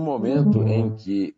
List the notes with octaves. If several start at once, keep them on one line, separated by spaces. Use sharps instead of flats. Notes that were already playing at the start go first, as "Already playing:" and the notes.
G3
C#4
D3
G#3
A2